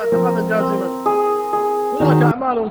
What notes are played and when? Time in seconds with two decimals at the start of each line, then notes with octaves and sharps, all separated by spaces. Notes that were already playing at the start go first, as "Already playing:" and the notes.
Already playing: A#4
0.12 F3 C4
0.59 C4
1.06 G#4
1.53 G#4
2.00 D#3 F#3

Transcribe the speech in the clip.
اعتقادا جازما. هناك أعمال